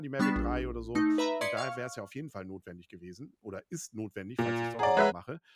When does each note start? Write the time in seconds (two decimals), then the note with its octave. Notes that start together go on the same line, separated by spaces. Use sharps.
0.19 G3 B3 D4 C#6 B6 E7
0.36 A#1
0.95 A3 D#4
1.18 B4 E5 A#5 B5
1.41 D5 D#5 C6 G#6 B6 C#7
1.57 F5 C#6 F6
4.39 A#2
4.79 G#4 C#5 D5 F#5 A#5
4.97 G#3 B4 E5